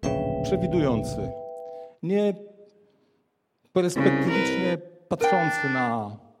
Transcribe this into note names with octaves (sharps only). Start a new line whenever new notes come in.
D1 A#1 C#3 B4 E5 G5
C2 C#3
A#4 B4
D4 A#4 G5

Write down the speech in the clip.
przewidujący, nie perspektywicznie patrzący na